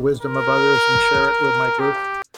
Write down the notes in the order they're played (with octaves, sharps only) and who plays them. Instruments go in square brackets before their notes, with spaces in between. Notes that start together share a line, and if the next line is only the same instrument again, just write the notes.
[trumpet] A#4
A#4
G4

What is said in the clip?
wisdom of others and share it with my group.